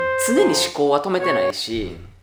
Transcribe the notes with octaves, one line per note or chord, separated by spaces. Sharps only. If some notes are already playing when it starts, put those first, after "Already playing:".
Already playing: C5
F#2 D3 F3
B2 C#5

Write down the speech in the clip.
常に思考は止めてないし、